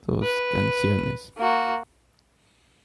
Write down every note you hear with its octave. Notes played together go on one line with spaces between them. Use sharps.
B4
A#3 F#4